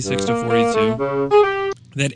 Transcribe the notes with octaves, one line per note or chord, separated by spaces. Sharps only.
G2
A#3
A#3
A3
C#3
G#4
G4